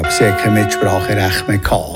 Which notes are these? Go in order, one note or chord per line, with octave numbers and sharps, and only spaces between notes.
F#4 F5